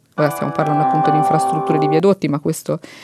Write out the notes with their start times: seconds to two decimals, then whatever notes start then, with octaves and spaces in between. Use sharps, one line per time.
0.18 E3 D5 F#5
0.39 E3
0.60 C3 E5 G5
0.82 C3
1.03 A3 D5 F#5
1.25 C3
1.47 C3
1.68 C3